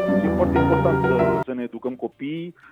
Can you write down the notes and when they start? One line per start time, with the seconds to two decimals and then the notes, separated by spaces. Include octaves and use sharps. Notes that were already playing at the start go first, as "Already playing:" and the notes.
Already playing: F#3 D5
0.08 G2
0.25 E2
0.41 C#3
0.56 C#3 A#4
0.72 F#3 A#4
0.88 F#3 G4
1.04 F#3 A#4
1.19 D3 E5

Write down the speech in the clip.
e foarte important să, să ne educăm copiii.